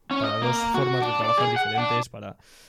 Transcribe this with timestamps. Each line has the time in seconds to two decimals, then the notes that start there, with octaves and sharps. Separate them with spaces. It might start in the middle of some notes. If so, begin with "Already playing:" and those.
0.11 C#4
0.24 D#5
0.42 A#3
0.74 F#4
1.02 D4
1.24 D5
1.38 G#4
1.56 F#5
1.78 D4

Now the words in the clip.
para dos formas de trabajar diferentes, para...